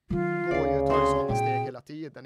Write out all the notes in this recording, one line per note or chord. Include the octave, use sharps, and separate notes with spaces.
D#3 F#3 F4
D2 C#3 D5 F5
C4 F#4 G#4 C6
A#2 E4 G5